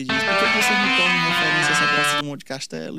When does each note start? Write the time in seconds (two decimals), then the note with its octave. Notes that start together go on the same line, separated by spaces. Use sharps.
0.10 A3
0.27 G3
0.44 A3
0.61 B3
0.83 C4
1.06 B3
1.29 F3
1.62 D3